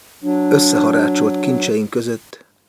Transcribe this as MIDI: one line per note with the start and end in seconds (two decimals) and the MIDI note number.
0.23 1.68 54
0.23 1.62 62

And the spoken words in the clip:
Összeharácsolt kincseink között